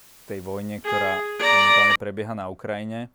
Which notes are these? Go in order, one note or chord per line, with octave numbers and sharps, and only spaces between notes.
G#4
D5 A#5